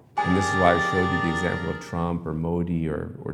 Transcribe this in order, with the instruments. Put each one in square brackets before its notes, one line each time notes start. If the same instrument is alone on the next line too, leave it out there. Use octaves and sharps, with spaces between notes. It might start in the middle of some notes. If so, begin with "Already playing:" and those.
[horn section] D4 G#4 A#4 [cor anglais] G4 [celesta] G#5 [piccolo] A6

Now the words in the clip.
and this is why I showed you the example of Trump or Modi or, or